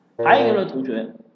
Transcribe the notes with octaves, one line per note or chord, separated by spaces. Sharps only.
A#2
A#2